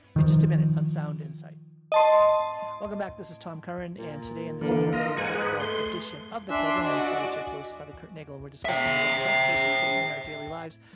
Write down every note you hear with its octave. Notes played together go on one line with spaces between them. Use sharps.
D#3 F3
D#5 A5 C6
A#2
D3 E3 A#3
F4 A#4 D#5
G#2 F#5 G#5
G#4 B4
A3 C6
D4 D5 E5 G#5 C6
F#4 D5 D#5
E5 G5